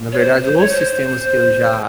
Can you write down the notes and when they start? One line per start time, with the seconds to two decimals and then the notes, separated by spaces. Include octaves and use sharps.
0.12 C#5
0.19 C5
0.44 C5
0.57 C#5
0.70 C5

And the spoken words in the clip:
na verdade, os sistemas que eu já